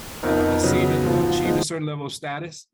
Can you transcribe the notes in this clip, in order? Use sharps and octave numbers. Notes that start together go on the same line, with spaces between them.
F2 F3 B3 D#4 A#4
C#3 F#3 B3
G#2 F3 B3 F4
F3 G#3 B3 D#4